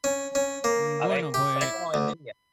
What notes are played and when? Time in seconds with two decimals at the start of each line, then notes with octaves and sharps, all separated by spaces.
0.04 C#4
0.35 C#4
0.64 A#3
1.34 G4
1.61 E4
1.94 D2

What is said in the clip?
Bueno, A ver, Cufre, pues... ¿cómo vendría?